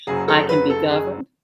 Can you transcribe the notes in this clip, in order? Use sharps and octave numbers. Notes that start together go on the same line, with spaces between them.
F#1 F#2 C#3 F#3 G#4
A4
B4
A4
G#4